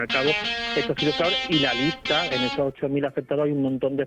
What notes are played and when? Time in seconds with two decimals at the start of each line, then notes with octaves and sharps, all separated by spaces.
0.10 A#3
0.27 G#3
0.45 A#3
0.99 C4
1.25 C4
1.53 C4
2.06 C4
2.32 C#4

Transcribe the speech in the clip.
y al cabo esto ha sido fraude y la lista, en esos 8.000 afectados hay un montón de